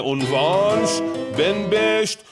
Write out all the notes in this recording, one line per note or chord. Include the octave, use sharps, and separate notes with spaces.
D3 G4
F2
G#2 E3 E4
C4
D#2 G3
E4